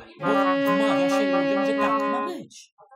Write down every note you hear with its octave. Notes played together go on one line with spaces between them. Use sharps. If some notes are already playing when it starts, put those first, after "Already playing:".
F3 C#4
G3
F#3
G#3
G3
G3
G3
G3
G#3
A3
G#3